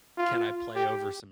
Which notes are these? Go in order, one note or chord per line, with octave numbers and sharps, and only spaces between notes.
F4
G4